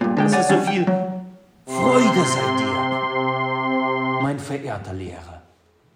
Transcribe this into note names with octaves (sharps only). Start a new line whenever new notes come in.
G2 A#2
D3 G#3 G5
C#5 D5 F#5 G#5
D#3 F#3 G3 C#4 D4
G5
F#3
C3 C6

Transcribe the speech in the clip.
das ist so viel Freude sei dir, mein verehrter Lehrer.